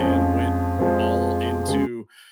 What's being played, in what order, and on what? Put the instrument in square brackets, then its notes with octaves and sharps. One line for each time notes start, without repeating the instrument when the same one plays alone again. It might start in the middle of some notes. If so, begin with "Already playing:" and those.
Already playing: [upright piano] F2 F3 G#3 C#4
F2 F3 G#3
C#3 G#3